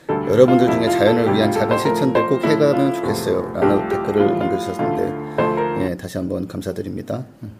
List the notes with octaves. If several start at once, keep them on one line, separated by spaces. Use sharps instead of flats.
D2 D3 G3 A4
F4
F2 C3 F3 E4
F4
A4
D2 C3 G3 G4
F4
A4
C5
A2 F3 A3 A#4
C5
A2 F3 A3 E4
F4
E2 C3 F3 A3
C2 C3 F3 A3 G4
G4
A2 E3 G3 F4
F4
D2 D3 A3 F4
D2 D3 F3 A3 C5
A#4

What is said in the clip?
여러분들 중에 자연을 위한 작은 실천들 꼭 해가면 좋겠어요. 라는 댓글을 남겨주셨는데 예, 다시 한번 감사드립니다.